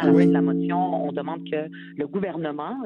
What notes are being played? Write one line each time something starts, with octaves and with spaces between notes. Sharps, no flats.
F3 C#4 E4 F4 A4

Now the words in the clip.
à la Oui. fin de la motion, on demande que le gouvernement,